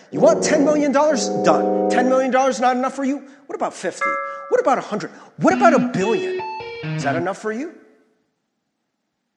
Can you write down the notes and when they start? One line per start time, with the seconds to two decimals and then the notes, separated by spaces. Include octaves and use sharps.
0.13 E2 G2 A#2 F#3
1.11 G3 B3 D#4 G#4 C5 F#5
4.01 C#5 D6 E6 G#6 C7
5.51 B3
6.01 F#4
6.39 A5
6.60 A#4
6.83 D#3
7.01 C3